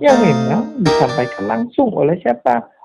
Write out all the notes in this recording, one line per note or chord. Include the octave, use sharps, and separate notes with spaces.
A3 D#4 C5 F5
A#3 E4 G4 A#4 D#5 E5
D4